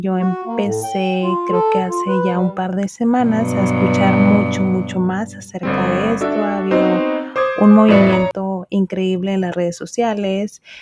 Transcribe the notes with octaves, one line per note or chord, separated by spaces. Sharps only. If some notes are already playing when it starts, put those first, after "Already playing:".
F#4
A#3
A2
G5
F4
A4
F4
B4
G3
G2 B2 F#3
G1 G3 C4
D4 F#4 A4 E5
B3 C4 D#4 F#4 C5
C5 D6 D#6 G#6
F2 A2 B4 D5 E5 C#7
C#5 A#5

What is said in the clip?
Yo empecé, creo que hace ya un par de semanas, a escuchar mucho, mucho más acerca de esto. Ha habido un movimiento increíble en las redes sociales,